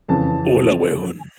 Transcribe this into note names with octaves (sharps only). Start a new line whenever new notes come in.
F2 C#3 E3 A5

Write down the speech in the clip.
Hola, huevón.